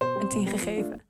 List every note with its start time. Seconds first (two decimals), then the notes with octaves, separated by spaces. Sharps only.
0.01 B2 C5
0.16 G3 C4
0.31 B2
0.46 G3 B3
0.61 F3
0.76 A3 D4 F4